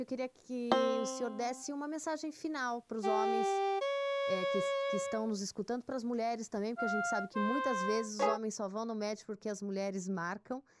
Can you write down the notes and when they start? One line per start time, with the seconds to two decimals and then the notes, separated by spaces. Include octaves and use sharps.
0.72 C4
3.04 G4
3.81 C#5
6.78 F5
7.36 C5
8.19 G#4 B4 C#5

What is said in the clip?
Eu queria que o senhor desse uma mensagem final para os homens é, que, que estão nos escutando, para as mulheres também, porque a gente sabe que muitas vezes os homens só vão no médico porque as mulheres marcam.